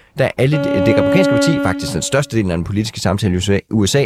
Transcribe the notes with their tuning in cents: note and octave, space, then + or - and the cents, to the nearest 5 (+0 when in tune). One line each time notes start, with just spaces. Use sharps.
C#4 +30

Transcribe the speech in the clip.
der alle det republikanske parti, faktisk den største del af den politiske samtale i USA,